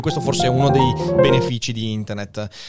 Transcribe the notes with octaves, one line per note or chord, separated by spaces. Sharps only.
F3 G5
A#1
D#2 F5
D#2
F5
D#2 G5
A#5
D#2
F3
C#5
C#2 C5
F3 A#4